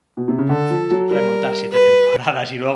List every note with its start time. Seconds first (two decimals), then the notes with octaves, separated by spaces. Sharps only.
0.17 B2
0.28 C3
0.38 C#3
0.49 D3 A4
0.70 F3
0.91 F#3
1.11 G3 A#4
1.72 B4